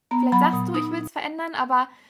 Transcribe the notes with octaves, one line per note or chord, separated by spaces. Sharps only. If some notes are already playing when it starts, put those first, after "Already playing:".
B3 A#5
F#3 B5
A#2 D#6
D#4 D#6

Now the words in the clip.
Vielleicht sagst du, ich will es verändern, aber